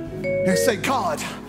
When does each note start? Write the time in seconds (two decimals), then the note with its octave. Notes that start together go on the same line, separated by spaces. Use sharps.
0.24 C#5
0.51 A#4